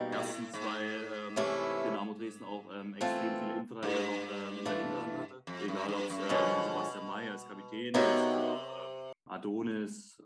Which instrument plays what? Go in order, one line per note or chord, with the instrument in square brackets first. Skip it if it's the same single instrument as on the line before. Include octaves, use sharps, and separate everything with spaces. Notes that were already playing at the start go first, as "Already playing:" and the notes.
Already playing: [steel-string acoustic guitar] B2 G3 A#3 D#4
[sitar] A2
G#2
[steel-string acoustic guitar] C3 E3 A3 C#4 E4
E3 A3 C4 F4 A4
[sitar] G2
[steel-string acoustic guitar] E3 A3 D4 F4
[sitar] F2
F#2
G2
F#2
[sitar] B2 [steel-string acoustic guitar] D3 F3 G#3 C#4
[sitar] C3 [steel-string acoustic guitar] B3 D#4 F#4 A#4 C#5